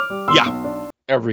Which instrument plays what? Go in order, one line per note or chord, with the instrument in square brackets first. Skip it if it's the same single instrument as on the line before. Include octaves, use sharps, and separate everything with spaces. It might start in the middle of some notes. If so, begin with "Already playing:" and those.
Already playing: [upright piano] D6 F6
G3
B2 C6 E6
B1
D4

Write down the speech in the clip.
yeah Every